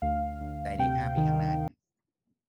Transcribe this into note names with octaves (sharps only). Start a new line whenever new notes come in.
D2 F5
D2
C3 G5
D#3